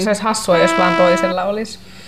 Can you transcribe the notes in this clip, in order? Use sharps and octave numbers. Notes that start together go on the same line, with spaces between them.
E4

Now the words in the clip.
se olisi hassua, jos vaan toisella olisi